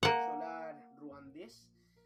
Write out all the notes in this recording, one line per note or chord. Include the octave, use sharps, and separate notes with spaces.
A#3 F#5